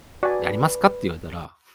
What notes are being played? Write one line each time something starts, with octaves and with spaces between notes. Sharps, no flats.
F#4 B4 D5 G#5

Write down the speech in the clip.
やりますかって言われたら、